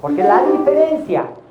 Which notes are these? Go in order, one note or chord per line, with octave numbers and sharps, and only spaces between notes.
D4
F#5
F#4
G4